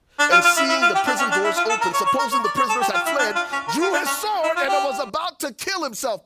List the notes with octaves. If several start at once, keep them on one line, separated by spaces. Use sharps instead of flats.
D4
F4
F4
E4
E4
F4
G4
D4
C#4
D4
E4
F4
A4
A#4
C#5
C#5
A#4
C#5
D5
C#5
A4
G4
F4
E4
D4
F4
C#4
A#4
F4
D4
C#4
E4
F4
G4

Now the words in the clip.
and seeing the prison doors open, supposing the prisoners had fled, drew his sword and was about to kill himself.